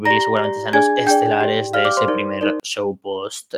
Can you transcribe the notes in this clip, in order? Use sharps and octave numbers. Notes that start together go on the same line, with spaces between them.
G4 D5 A#5 A#6
G4 D5
D4 G#4 D5 G#5 G#6
D4 G#4 D5 G5 G6
G4 D5
G4 D5 F5 F6
D5 D6
C5 C6
D#4 A#4 D5
D#4 A#4 D5